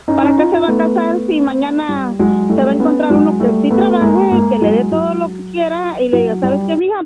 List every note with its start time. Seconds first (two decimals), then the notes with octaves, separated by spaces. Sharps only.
0.08 C#4 D#4
0.23 C#4 D#4
0.38 D#4 F4
0.53 D#4 F4
0.68 A3 B3
1.89 G3
2.19 F#3 G#3
2.49 G3 A3
2.80 B3 C#4
3.10 F#3 G#3
3.40 G3 A3
3.70 A3 B3
4.01 G#3 A#3
4.32 G#3 A#3
4.61 F#3 G#3
4.92 F#3
6.13 F#3
6.43 G3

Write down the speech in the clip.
¿Para qué se va a casar si mañana se va a encontrar uno que sí trabaje, que le dé todo lo que quiera y le diga, ¿sabes qué, mija?